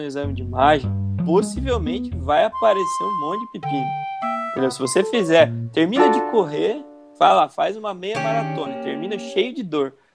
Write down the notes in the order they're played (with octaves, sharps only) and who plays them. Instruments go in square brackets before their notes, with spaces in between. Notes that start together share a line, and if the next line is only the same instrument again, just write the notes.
[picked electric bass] F#1
A#1
G2
F3
G#3
C2
D#2
B3
E1
[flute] C6
[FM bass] D3 [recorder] G5
[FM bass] A#3 [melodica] E5
[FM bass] C3 [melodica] B3
[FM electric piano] C6
A4
C#5
A#2
[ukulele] D4 F4 F#4 A4
[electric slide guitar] D#3 D4 G#4 [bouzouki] C#4 G4
[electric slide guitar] A#3